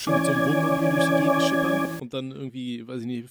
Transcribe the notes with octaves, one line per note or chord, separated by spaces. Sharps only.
E3 C#4 D5 G#5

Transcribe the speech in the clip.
schön mit so einem Wohnmobil durch die Gegend schippern und dann irgendwie, weiß ich nicht,